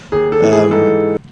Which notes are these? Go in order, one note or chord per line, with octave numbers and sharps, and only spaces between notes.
D#2 G#4
A4
E3
G#4
G#2 A4